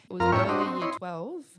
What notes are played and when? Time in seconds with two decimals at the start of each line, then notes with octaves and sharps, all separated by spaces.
0.20 F2 F4 A#4 A#5 F6
0.32 A2 C#4 C#5 E5 G5 C#6
0.49 D4 F#4 C5 D#5
0.67 C4
0.82 E4 C#5 D#5 C6